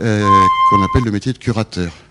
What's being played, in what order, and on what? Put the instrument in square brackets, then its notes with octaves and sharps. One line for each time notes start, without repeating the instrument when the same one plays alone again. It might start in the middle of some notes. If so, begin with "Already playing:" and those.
[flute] C6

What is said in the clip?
qu'on appelle le métier de curateur.